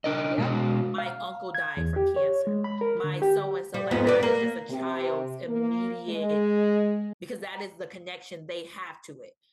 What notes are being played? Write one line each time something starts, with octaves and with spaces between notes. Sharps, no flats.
D4 A#4 D#5
B2 G#3 F#4
F5
G#6
E2
G4
C#5
G#3
B5
A#4
D3
G4
G3
F2 G#2 B3
B4 D5
A#3
C3
A#3
G#3